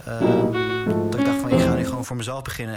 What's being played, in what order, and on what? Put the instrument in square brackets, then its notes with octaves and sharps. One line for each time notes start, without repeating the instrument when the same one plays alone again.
[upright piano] B1 B2 G3 A#3 D#4 [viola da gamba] E4
[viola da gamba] F#4
[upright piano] G#2 F3 A3
[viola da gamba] C#4
[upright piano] F1 E2 C3 [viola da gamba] C4